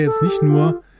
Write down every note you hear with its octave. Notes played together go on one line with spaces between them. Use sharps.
A4
G4
F4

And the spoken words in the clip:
jetzt nicht nur